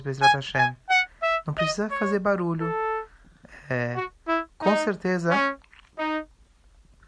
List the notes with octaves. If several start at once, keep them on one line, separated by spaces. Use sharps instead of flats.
G#5
G#5
F#5
E5
D#5
C#5
A4
F#4
E4
D#4
C#4
D#4